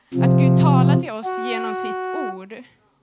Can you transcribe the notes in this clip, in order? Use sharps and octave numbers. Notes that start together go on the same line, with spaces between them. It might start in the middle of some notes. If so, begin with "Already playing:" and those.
C3 F3
F#4